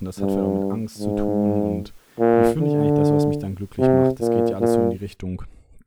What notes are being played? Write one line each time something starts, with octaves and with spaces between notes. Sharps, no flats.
G2
G#2
A#2
D3
C3
A#2
A#2